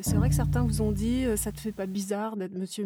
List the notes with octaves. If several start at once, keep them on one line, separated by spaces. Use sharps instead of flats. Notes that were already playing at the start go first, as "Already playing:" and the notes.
A#1 F#2 D3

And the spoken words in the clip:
C'est vrai que certains vous ont dit euh, ça te fait pas bizarre d'être monsieur